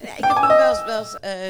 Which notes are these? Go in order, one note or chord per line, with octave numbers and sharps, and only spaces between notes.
G5
D6
G#5
E6
D#5